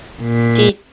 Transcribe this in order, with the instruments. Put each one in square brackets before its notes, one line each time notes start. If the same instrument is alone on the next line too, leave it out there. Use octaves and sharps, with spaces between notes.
[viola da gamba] A#2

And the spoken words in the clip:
ティ